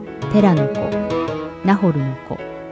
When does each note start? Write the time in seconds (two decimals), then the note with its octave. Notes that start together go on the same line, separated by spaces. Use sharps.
0.22 C#3
0.39 D#3
0.57 G#3
0.75 G#3
0.92 G#3
1.10 E3
1.28 D#3